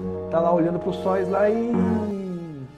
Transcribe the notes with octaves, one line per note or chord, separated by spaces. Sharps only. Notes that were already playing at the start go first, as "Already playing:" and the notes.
Already playing: F#2 C#4 F#4 A#4
D#4
F3
G#3
A#3
A#4
A#3
F4
F#2 D#5
C5